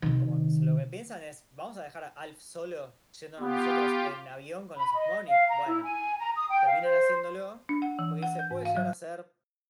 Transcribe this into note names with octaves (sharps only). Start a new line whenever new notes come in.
C3 D#3
B3 F4 G4
B5
D#5
F5
A#5
E4
G#5
A#5
D#6
G5
F5
C5
D4
F#5
E3
F#5
G6
G#2
F5
F#3